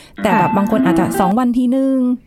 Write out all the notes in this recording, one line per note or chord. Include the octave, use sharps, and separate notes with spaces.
G2
A5
A#2
A#2
C3
E3
A#2
G4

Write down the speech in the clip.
แต่ค่ะแบบบางคนอาจจะสองวันทีนึง